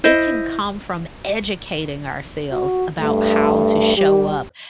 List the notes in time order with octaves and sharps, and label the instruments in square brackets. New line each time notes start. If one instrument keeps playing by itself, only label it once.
[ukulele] E4 C5 D#5
[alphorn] F#4
[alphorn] G2 [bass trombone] A3
[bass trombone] G3 [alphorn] G4